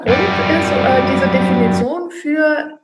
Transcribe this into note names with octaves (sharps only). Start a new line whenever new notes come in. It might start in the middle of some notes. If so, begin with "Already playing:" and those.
F#2 G3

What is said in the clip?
Grund ist, äh, diese Definition für